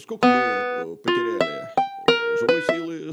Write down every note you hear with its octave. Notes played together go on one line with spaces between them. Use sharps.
B3
F4
E5
G5
A#4
B4
E5